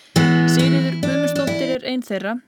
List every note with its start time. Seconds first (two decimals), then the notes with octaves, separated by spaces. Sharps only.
0.16 A2 E3 G#3 B3
0.59 E4
1.03 D4
1.35 D4
1.47 E4